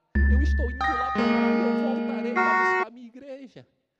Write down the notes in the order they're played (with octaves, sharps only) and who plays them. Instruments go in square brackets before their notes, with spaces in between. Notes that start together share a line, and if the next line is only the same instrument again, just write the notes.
[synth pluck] C#2 [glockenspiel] A6
[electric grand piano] G5 A#6 [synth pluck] D#6
[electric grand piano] G#3 A#3
[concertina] F#4 [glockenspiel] A#5 F6 C7